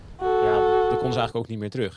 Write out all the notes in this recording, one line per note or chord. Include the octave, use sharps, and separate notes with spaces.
F#4 A4